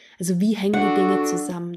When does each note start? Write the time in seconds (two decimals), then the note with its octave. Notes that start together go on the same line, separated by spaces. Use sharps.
0.73 D4 F#4 A4 F#5